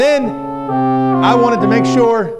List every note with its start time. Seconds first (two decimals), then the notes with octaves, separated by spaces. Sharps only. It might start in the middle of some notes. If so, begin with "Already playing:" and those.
Already playing: G#4
0.24 C#3 A4
0.69 C3 G4
1.13 F4
1.58 C3 F#4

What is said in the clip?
then I wanted to make sure